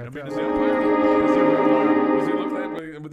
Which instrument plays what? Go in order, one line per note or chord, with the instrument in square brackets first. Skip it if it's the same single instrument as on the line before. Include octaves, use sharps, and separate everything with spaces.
[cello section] A#3 C4 D4 D#4 G4 G#4